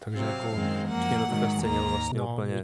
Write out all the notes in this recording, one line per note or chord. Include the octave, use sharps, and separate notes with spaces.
C3 F#3 C4 F5
F#2 D#3 G#3 C4
F#2 F3 A#3 F#5
G#2 D#3 F#3
D#2 D#3 A#3 A#5